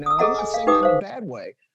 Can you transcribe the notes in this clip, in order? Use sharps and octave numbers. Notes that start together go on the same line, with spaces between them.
D#6 E6
G#4 A4 D#5 F#5 A#5
G#5
F5
D#4 G4 B4 G5 D6 D#6
C5 F5